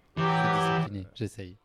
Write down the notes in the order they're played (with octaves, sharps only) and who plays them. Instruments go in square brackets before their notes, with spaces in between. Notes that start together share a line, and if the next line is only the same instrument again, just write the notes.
[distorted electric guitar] E3 [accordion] F#3 G4